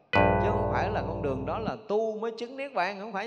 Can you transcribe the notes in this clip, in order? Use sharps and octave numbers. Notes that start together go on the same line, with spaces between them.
A#1 G2 B4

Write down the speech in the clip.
Chứ không phải là con đường đó là tu mới chứng niết bàn, không phải